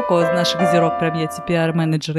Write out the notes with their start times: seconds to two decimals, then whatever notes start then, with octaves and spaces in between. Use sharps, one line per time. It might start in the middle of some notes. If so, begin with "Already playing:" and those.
Already playing: B4 D5
0.21 C5 E5
0.59 D5 F5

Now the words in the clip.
у кого з наших зірок прям є ці піар-менеджери,